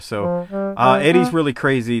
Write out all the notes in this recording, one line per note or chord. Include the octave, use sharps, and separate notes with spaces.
F3
G3
G3
B3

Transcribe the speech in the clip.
So uh, Eddie's really crazy.